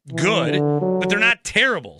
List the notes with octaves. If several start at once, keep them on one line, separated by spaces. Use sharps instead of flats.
E3
D3
F#3